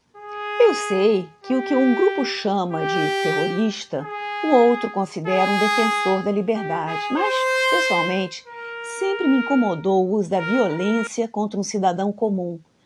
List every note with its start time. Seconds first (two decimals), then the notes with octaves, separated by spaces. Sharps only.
0.17 G#4
1.44 G4
2.72 G4
3.99 G#4
5.27 G#4
6.55 G4
6.87 G#4
7.18 C5
8.47 A#4
10.38 A#4
10.70 A#4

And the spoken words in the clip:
Eu sei que o que um grupo chama de terrorista, o outro considera um defensor da liberdade, mas, pessoalmente, sempre me incomodou o uso da violência contra um cidadão comum.